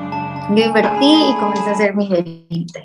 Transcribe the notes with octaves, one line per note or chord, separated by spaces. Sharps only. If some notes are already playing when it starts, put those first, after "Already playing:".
Already playing: F#2 C#3 G#3 D4
A5
A5
G#5
G#5
D3 A3 C#4 G#4 A5
B5
A5
B5
A5
B5
A5